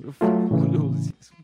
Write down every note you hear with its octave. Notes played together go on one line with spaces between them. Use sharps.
F#3 A3 F4
A2 C#3 E3